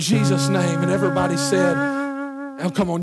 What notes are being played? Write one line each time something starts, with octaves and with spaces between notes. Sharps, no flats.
C#3 C#4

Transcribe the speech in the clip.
Jesus' name. And everybody said, Oh, come on,